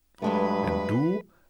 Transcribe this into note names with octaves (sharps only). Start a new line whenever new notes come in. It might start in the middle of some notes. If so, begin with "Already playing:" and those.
G2 F#3 G#3 A3 B4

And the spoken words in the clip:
wenn du